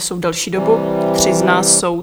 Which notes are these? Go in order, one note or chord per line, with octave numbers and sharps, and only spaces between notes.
C3 E3 G3